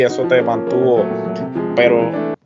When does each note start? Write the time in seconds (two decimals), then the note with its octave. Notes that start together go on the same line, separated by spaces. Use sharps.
0.09 D#4 F#4
0.23 F3
0.37 A#3 C#4
0.52 F3
0.67 A#3 C#4
0.82 A#2
0.96 F#3 A3
1.11 A#2
1.25 F#3 A3
1.40 C3
1.55 F3 G#3
1.69 C3
1.85 F3 G#3
1.99 E3
2.13 A3 D4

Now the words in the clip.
eso te mantuvo. Pero.